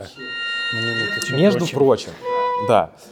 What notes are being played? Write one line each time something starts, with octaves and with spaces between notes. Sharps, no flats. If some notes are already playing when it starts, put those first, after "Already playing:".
F6 A#6
B4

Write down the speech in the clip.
Вообще на минуточку. Между прочим. прочим. Да.